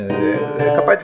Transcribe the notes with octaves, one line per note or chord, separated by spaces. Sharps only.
G#3 D#4
D3
D3 D4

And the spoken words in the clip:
É, é capaz